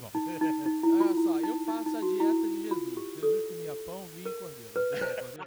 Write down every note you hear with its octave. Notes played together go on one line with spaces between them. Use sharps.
D#4
D#4
D#4
E4
F4
E4
D#4
D#4
D#4
F#4
E4
F4
G4
A4
A#4
B4
C5